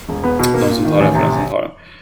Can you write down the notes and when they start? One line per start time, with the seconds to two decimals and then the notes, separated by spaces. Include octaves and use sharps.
0.09 E1
0.24 B3
0.39 B2
0.54 A#3
0.70 A#2
0.85 D#3
1.00 A1
1.15 C3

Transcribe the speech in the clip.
De som tar referensen tar den.